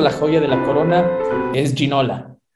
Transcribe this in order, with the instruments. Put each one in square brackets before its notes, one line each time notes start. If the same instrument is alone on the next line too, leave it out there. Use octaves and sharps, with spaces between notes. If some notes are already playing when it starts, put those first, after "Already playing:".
Already playing: [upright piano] C2 C3 G3 D4 [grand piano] A4
[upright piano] C2 C3 G3 D4 F4 [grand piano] B4
[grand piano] A4
B4
C5
A4
[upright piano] B2 G3 C4 [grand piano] B4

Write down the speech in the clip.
la joya de la corona es Ginola.